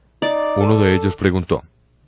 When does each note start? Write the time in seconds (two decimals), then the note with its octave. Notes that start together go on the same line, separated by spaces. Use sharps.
0.22 D#4 D5
0.60 A4